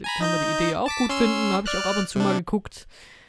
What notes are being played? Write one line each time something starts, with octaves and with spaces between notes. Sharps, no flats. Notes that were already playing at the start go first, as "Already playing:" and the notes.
G#5 A#5 B5
D#4 D#5 G6
A5 D6 B6
C#4 C6 E6
D5 F6 F#6
C3 D4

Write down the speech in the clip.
kann man die Idee ja auch gut finden, habe ich auch ab und zu mal geguckt.